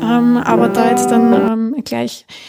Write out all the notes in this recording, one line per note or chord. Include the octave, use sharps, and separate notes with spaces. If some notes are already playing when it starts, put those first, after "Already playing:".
Already playing: E3
F3
G3
B3
B3
G3